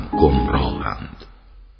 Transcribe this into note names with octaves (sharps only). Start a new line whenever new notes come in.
G2 D#3 G#3 C4 G#5
G#5
F2 D3 G#3